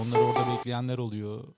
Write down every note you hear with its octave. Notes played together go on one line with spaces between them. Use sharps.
A4
G4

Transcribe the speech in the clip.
Onları orada bekleyenler oluyor.